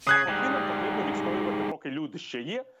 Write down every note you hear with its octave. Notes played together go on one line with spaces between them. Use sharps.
C#3 D#6 F#6 G#6
G#2 G3